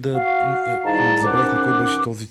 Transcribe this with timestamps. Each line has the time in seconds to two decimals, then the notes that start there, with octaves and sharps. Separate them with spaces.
0.15 F#4 F5
0.85 G#2 D#3 G3 E4 A5 A#5
1.24 D#2 B3 C#4 C5 F#5 D6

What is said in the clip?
да. Забравих на кой беше този